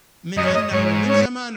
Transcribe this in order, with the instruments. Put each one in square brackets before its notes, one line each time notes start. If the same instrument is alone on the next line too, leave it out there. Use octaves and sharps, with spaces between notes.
[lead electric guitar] F#2 [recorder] D#5
[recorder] C#5
D#5
[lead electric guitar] G#2 [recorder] C#5
[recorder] C#5